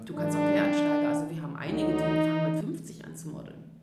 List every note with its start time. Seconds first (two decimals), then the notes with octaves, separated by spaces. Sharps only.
0.15 G#2 D#3 F#3 D4
1.66 D2 D3 F#3 D#4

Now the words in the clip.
Du kannst auch Quereinsteiger, also wir haben einige, die fangen mit 50 an zu modeln.